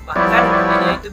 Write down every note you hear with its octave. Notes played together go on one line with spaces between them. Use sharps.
F3 G3 B3 E4 C#5 D5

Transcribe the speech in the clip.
bahkan media itu